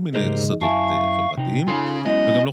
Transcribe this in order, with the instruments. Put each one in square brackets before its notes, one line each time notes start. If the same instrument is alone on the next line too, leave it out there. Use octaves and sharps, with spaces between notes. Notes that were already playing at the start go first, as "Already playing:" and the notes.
[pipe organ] G#2 C#3 G#3 [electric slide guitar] G4 A#4 C5
[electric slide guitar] F#2 E4 [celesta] E5 G#5 A5 [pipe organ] F5 C#6
[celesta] E5
[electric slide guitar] C3 D#4 [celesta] G5
[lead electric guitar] C#3 [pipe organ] C#4 [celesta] D#4 C6 [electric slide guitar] F4 A4 F5
[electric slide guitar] F#3 G#3 B3 [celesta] E4 [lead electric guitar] D#5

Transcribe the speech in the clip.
מיני שדות אה, חברתיים וגם לא